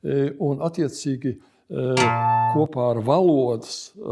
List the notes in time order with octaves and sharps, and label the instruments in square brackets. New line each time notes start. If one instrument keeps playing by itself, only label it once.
[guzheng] A#2 A#3 [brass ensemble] A5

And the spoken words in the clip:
Un attiecīgi kopā ar valodas